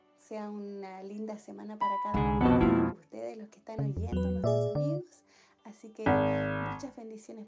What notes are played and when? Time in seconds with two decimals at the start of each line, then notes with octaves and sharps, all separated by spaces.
1.81 B5
2.14 C2 G#2 D3 G#4
2.41 F2 B2 B3 D#5 F#5 A5
2.61 G#3 A#3 E4 F4
3.79 C#3
3.97 F2
4.12 E2 F#3 B4
4.44 A#2 G#4 D5 E5
4.75 D3 D5
6.06 G#1